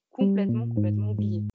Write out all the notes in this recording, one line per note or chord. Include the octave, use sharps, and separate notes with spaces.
G3
A#2
G#2
G#2